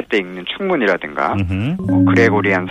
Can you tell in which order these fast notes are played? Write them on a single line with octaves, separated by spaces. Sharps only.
F#3 G#2 C#4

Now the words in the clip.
때 읽는 충문이라든가, 음흠. 뭐 그레고리안